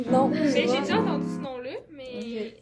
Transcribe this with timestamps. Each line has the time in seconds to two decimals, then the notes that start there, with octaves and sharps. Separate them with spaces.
0.07 C2 A#2 F#3 B3 D#4
0.90 G#2 F3 G#3 B3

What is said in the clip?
Non. Mais j'ai déjà entendu ce nom-là, mais.